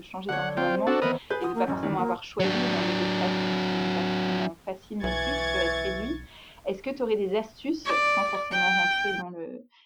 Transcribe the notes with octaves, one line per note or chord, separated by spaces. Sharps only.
D3 C#5 F#5
C4 F4 C5 G5
D4 F#4 A4
D#3 E3 B3 A#4 B4 D#6
G#4 B4 G6
F4 F#4 D#6
A#3
A1 F#2 C#4
D#3 E3 G3
A#3 F#4
F#3 D4
B1 E3 C#6 G#6 A6
D5
G5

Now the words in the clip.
changer d'environnement et de pas forcément avoir choisi dans des espaces qui ne sont pas forcément faciles non plus, qui peuvent être réduits. Est-ce que tu aurais des astuces sans forcément rentrer dans le